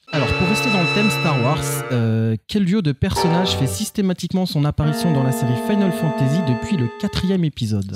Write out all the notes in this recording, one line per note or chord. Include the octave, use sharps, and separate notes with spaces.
A#2 C#3 A4 E6
B2 G4 A4 D5 G#5 A#5
F#2
A3 A#3 G#4 A5